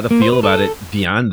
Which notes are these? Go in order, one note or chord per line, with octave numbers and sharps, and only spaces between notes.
A#3
C5
B4
A4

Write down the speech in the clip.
to feel about it beyond